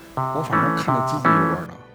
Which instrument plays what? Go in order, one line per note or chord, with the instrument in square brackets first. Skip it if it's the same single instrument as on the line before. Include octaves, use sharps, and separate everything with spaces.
[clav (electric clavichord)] C3
E3 A3 C#4
C3
E3 A3 C#4